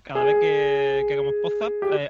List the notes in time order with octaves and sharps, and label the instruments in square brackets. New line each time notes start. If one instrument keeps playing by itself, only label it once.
[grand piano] G#4
G4